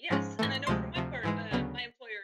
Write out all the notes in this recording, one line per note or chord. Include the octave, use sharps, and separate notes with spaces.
G#2 F3 G#3 C#4
G#2 E3 A3
D2 C3 F3 G#3 C6
D2 C3 F3
G#2 E3 G#3
D2 C#3 F#3 B3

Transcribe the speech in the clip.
yes. And I know for my part, uh, my employer